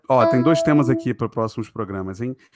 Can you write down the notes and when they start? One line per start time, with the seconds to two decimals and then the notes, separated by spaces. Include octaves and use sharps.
0.21 E4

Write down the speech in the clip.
Ó, tem dois temas aqui para próximos programas, hein?